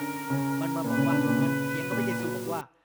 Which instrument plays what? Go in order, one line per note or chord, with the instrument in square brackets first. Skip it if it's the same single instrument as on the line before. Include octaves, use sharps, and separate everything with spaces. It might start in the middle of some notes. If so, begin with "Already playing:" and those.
Already playing: [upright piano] D3 C#4 D4 [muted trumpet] A#4
[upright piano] C#3 C#4
[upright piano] A#2 A#3 [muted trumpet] B4
[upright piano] C#3 C#4
D3 D4
A#2 A#3
C#3 C#4
A#2 A#3
F#3
G3